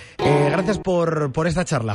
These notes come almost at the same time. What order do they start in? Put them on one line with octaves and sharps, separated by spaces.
G#3 F#3 D#3